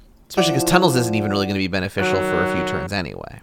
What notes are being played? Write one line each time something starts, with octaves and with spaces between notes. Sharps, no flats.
F3 E4 D5 F#5
D#3 F#3 F#6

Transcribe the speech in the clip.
Especially because tunnels isn't even really going to be beneficial for a few turns anyway.